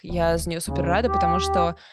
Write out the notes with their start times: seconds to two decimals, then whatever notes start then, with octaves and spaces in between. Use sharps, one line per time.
0.09 D1
0.67 D#2 C#3
1.07 G4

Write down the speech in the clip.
Я за нее супер рада, потому что,